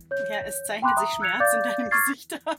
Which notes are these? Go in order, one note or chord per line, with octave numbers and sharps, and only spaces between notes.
C#5 G6
G5 B5 C6 D6 F#6
E5 A#5 D#6
E6 F#6 G#6 C#7 F7
D5 F5 D6 G6 A6
C#6 D6 F6 G#6 A6 C7